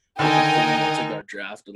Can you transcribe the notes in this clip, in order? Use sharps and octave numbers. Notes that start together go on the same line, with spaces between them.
D3 D#3 D#4 A#4 D#5 G5 G#5